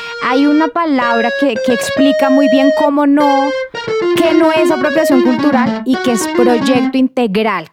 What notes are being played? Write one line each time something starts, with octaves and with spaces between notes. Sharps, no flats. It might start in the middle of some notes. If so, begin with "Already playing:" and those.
Already playing: A#4
C#5
C5
C#5
C#5
D#5
C5
A#4
A4
F4
F4
D#4
F4
D#4
F4
F#4
C#5
D#5
F4
D#4
C#4
A#3
A3
F#4
F#4
D#4
F4
D#4
C#4
C4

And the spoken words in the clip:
hay una palabra que explica muy bien cómo no que no es apropiación cultural y que es proyecto integral.